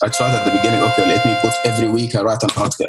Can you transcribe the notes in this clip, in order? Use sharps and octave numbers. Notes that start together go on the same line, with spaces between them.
C5 F5